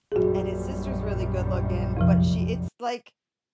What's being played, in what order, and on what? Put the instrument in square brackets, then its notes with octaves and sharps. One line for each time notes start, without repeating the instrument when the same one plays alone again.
[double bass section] A#1 F#2 G3 [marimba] F#4 G#4
[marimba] F2 C3 F3